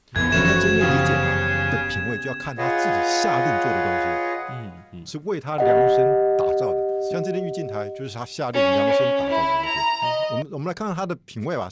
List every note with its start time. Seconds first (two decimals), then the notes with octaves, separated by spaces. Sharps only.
0.16 F2 D3 E3 B3 G#6
0.32 F#1 E3 F3 A3 C#4 F#4 B4 E7
0.81 C#3 B3 G4 G#4 C#5 F5
2.58 F4 G#4 B4 C#5 D#5 F#5
5.58 G4 D#5 F#5
8.54 C#4
8.87 C#4
9.29 E4
9.65 A#5
10.04 D#5